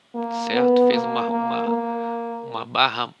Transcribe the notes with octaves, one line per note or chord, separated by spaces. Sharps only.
A#3
B3
A#3
A#3
A#3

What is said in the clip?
certo? Fez uma, uma uma barra